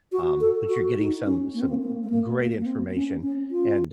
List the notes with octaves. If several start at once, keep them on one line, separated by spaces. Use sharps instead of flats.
F#4
A4
F#4
D#4
C#4
A#3
C4
A#3
A#3
A3
A#3
A#3
A#3
C4
C#4
C#4
F4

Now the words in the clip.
Um, but you're getting some some great information and